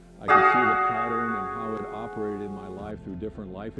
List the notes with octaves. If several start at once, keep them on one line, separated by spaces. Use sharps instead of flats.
F#4 G#4 F5 D#6